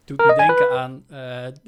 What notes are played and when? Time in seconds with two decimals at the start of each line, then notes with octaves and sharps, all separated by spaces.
0.19 A#4
0.29 D#5
0.39 G#5
0.49 B4